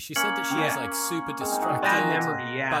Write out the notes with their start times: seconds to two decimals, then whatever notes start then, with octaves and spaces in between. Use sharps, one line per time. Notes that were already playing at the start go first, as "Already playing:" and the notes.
0.16 A#3 C#4 F6 G#6 C#7 F#7
0.51 C4
0.58 A#3 C#4
1.41 G#3 C4
1.52 C4 D#4
1.62 D#4 F#4
1.82 G#4 C6 F#6 A#6 D#7
1.92 F#4
2.01 F4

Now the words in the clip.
She said that she yeah, was like super distracted. Bad memory, yeah.